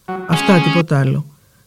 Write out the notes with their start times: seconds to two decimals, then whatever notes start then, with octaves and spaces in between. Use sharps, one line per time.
0.08 F#3
0.33 G#3 C#4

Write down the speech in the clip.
Αυτά, τίποτα άλλο.